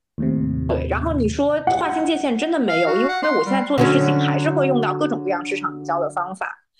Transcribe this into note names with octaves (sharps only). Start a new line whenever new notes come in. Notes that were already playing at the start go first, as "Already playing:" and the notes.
D#2 A2 C3
F#5
F5
F#4
F#5
C6
G3
D3 F#3 C#4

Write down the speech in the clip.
对，然后你说划清界限真的没有，因为我现在做的事情还是会用到各种各样市场营销的方法。